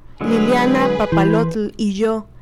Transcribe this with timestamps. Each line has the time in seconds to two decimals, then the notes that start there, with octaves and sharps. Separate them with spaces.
0.21 D3 F#3 G#3 G#4 B4
1.12 E3 E4 C5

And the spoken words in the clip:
Liliana Papalotl y yo,